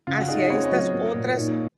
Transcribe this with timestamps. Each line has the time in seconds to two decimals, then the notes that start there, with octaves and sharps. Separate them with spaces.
0.07 C#3 F4
0.18 F#4
0.28 D#4 G#4
0.39 D#5
0.50 C4 C#5
0.72 F#3
0.93 A#3
1.14 A#2
1.36 D#4